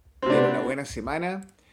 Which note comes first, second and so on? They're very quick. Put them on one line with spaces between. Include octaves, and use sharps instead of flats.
C4 C3 D4 B3